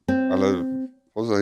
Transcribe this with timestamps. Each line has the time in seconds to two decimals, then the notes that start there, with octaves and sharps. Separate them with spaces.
0.08 C4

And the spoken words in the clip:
ale poza